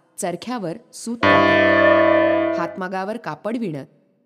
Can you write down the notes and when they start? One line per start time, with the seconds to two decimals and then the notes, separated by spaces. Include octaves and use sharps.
1.23 G2 E4 C5 D5 D#5